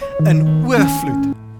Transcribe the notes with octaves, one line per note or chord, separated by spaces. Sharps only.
C#5
D#3
C#4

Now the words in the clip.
in oorvloed